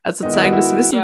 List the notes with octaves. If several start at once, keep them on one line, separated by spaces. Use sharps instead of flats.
D#3 G#3 B3 D#4
E4
F#4
E4